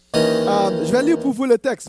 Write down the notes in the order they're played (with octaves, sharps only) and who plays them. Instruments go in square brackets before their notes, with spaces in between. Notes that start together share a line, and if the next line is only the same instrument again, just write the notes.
[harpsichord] D#2 D#3 E3 C#4 D#5